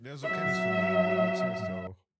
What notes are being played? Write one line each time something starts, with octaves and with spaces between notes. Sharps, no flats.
F#3 E5